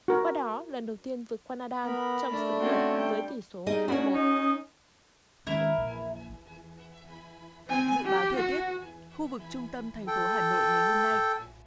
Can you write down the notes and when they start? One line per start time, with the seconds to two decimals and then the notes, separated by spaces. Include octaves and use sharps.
0.08 F#4 A#4
1.85 B3 A#4 B5
2.31 A3 D4
2.60 C4 C#4 F#4
2.97 G3 G5
3.66 G3 D#4 G#4 D#5
3.88 C#4 D4 F#4 C#5
4.14 D#4 D#6
5.47 D#3 G#3 C#4 E4 A#4
5.78 A#1
7.67 C4 G#5
8.04 G4
8.36 F#4
10.07 A4 G5